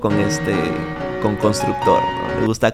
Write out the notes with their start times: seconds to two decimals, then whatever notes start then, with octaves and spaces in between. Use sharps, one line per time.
0.10 E2 D#3 A#3 C#4
0.53 E2 D#3 A#3 C#4
0.96 B2 F#3 C#4
1.39 B2 F#3 C#4
1.60 G#5
1.81 B2 F#3 C#4 A#5
2.24 B2 F#3 C#4